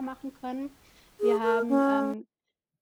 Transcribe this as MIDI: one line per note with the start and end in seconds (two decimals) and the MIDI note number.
1.21 1.36 68
1.43 1.62 70
1.69 2.10 61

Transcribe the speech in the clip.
machen können? Wir haben ähm,